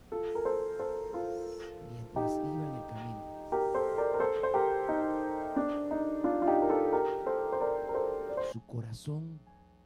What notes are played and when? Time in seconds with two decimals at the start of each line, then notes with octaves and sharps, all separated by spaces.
0.12 F4 A4
0.35 A#4
0.45 A4 C5
0.79 A4 C5
1.13 F4 A4
2.16 D#4 G4
3.52 G4 A#4
3.75 A4 C5
3.98 A#4 D5
4.14 A#4
4.20 A4 C5
4.43 C5
4.54 G4 A#4
4.88 D#4
5.56 D4
5.91 D#4
6.24 D4 F4
6.42 F4
6.47 D#4 G4
6.62 A#4
6.69 F4 A4
6.93 G4 A#4
7.26 A4 C5
7.52 C5
7.61 A#4 D5
7.89 A#4
7.94 A4 C5
8.29 D5
8.37 C5